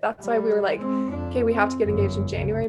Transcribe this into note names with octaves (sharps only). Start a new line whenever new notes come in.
G3
G#3 C4
F2 D4
C4
G1 F#2
C2 C#3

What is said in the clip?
That's why we were like, okay, we have to get engaged in January.